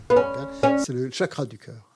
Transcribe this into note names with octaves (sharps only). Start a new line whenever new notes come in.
B3
C#4
C#4